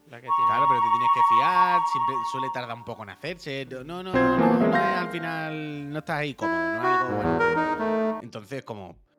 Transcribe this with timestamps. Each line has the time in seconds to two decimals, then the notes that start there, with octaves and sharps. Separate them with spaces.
0.28 A#5 C#6
4.13 B1 C4 F4 C5 G#6
4.38 E3 A#3 B3 C5 G#5 A5
4.61 G#3 C4 A#4 C#5 E5
4.73 F5 C6 G6 A#6
6.42 E4
6.83 F#4
7.08 G#2
7.23 E2
7.39 A#4
7.56 D#4
7.79 A3